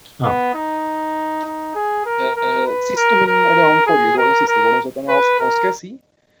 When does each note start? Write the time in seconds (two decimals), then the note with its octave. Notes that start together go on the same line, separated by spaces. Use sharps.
0.24 B3
0.55 D#4
1.45 D#4
1.75 G#4
2.06 A#4
2.36 A#4
2.66 B4
2.96 A#4
3.27 A#4
3.87 G#4
4.18 A#4
4.48 A#4
5.09 B4
5.39 A#4